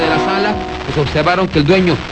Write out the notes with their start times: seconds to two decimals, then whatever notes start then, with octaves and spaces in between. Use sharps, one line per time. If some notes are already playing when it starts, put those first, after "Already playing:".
0.01 B3 D#4 F4 F#4